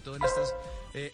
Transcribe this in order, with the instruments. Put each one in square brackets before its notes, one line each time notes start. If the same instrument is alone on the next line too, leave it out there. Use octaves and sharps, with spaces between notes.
[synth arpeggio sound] C5 F5 B5